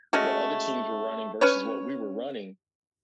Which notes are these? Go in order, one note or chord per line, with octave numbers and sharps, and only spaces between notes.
G#3 A3 C#4 F#4
C#4 B4 C#5